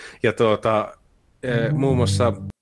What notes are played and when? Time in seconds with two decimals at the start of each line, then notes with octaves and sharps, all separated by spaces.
1.50 C3
1.60 D3
1.70 D#3
1.79 D3
1.89 G2